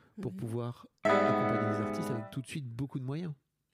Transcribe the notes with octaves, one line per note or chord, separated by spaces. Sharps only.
G#2 G3 B3 E5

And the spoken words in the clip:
pour Ouais. pouvoir accompagner des artistes avec tout de suite beaucoup de moyens.